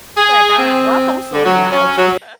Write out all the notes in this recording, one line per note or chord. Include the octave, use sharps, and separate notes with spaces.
G#4
C4
D3
F#3
C#4
F#3